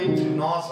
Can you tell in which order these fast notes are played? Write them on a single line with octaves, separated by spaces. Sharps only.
F#3 C3 D#3